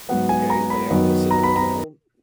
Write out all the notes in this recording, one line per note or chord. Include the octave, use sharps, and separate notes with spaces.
G#2 F#3 B3 F#5
G#5
A#5
B5
F#2 D#3 F#3 B3
A#5
B5
A#5